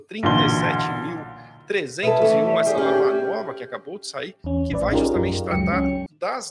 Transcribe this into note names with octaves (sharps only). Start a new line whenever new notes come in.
B1 A#2 D3 E3 C6 G7
B2 G#4 A4 E5
E3 A3
G3 G4 G#4
C#4 G4 G#4
E2 C#4
A#1 A2 B4 D5
C#4 D#4 F4 G4 G#4 A#4
F#2
C#2 F#2 F#3 G#3 G5 C#7
C#4